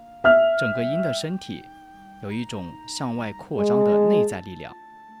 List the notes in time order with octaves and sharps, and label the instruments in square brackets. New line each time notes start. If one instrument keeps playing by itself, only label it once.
[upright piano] E5 F6
[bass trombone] G#3